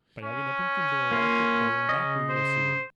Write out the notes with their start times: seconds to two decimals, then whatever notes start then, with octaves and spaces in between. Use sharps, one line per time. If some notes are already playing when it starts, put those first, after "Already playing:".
0.24 C#4
1.11 A#3 F4
1.89 C#3 D#5
2.30 C5